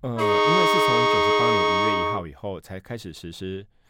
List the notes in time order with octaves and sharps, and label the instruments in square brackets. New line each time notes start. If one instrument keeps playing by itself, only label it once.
[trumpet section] D#4 C#6 [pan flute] G#4